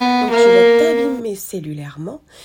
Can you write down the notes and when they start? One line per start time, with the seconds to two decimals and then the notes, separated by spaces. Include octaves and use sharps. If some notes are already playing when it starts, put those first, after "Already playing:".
Already playing: B3
0.30 A#3